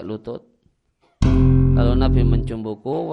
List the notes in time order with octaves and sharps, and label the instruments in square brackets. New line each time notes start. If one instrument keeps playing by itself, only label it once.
[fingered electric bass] F1 C3